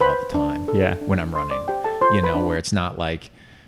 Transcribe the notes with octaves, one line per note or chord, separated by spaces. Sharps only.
B4 C5 B5
D4
A4
D4
A4 C5 C6
D5 D6
G4 C5 G5
A4 A5
F4 C5 C6
B4 B5
D4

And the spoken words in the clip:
all the time. Yeah. When I'm running, you know, where it's not like,